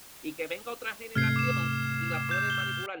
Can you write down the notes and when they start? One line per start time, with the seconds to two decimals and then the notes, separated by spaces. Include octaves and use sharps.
1.15 G#2 C3 A3 F6 G#6 C7
1.36 D6 E7
2.29 D6 G6 E7
2.50 G7